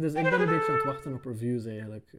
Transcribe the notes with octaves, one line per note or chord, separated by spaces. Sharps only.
G5
C5
B4
G#4
A4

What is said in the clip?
Dus ik ben een beetje aan het wachten op reviews eigenlijk.